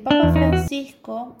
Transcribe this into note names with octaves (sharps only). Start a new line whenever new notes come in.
D4
E2
D#4
F#4